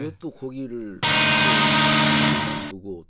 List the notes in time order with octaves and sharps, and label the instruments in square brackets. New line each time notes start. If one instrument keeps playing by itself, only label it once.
[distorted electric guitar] D2 D#4